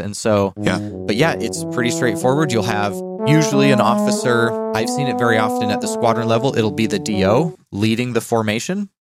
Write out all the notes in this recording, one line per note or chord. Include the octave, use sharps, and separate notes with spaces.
G#2
F#2
E3
F#3
F#3
A3
G#3
A3
B3
A3
D3
F#3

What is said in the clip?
And so, Yeah. But yeah, it's pretty straightforward. You'll have usually an officer. I've seen it very often at the squadron level. It'll be the DO leading the formation,